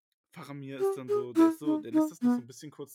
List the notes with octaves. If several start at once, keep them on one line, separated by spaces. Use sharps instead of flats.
G4
G#4
E4
D#4
D#4
B3